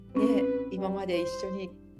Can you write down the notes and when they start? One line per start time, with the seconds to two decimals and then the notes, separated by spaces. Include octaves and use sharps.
0.15 C4 C#4 B4
0.77 G3
1.13 C5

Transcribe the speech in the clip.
ね今まで一緒に